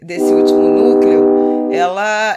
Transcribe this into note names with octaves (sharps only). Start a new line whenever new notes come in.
B3 D#4 G4